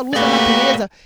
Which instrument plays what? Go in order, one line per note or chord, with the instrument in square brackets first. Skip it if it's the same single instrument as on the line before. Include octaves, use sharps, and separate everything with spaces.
[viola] A3 A#3 [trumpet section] F#4 G4 B4 [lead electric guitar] D5 F5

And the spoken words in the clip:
luz da natureza.